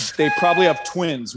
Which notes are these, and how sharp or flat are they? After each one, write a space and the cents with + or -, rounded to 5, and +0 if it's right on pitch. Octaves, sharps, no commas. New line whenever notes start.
G#5 -5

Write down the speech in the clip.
They probably have twins.